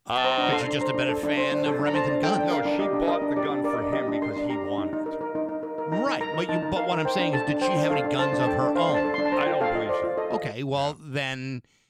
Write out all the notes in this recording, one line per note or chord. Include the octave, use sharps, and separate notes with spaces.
A5
C5 A#5
D4
A#5
A4 C6
D4
C5 A#5
D4
A4
D4
C5
D4
A4
D4
A#5
C5 A5
D4
A4 G5
D4
A#4 F5
D4
G4 D#5
D4
A#4 D#5
D4
G4 D5
D4
A#4 D5
D#5
D4 D5
G4 D#5
D4
A#4 C6
D4
G4 A#5
D4
D#4
D#4
A#4
A#4
D#4
D#4
A#4
A#4
D#4 A#5
D#4
A#4 A#5
A#4
D#4 A5
D#4
A#4 F5
A#4
C5 G5
D4
A4 A5
D4
C5 G5
D4
A4 F5
D4
C5 A5
D4
A5
A4 G5
D4
C5 F5
D4
A5
A4
D4 C6
A5
C5 A#5
F4 G5
A4 F5
F4 D#5
C5 D5
F4
A4 D#5
F4